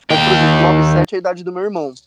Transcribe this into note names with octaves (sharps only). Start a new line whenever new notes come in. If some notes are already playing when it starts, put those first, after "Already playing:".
D#2 G5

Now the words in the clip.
Mas, por exemplo, 97 é a idade do meu irmão.